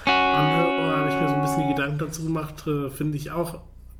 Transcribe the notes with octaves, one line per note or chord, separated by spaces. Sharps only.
C#4 F#4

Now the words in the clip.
anhöre, habe ich mir so ein bisschen die Gedanken dazu gemacht, äh, finde ich auch,